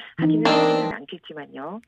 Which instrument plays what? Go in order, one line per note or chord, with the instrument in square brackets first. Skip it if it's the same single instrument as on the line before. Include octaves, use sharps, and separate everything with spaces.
[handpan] E3 D#4
[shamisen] A#3 [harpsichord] C4 D4 [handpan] A#4 D#5